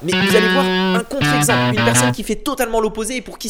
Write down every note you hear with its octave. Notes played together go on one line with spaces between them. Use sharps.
F#3
G3
F#3
D3
B2
A#2
B2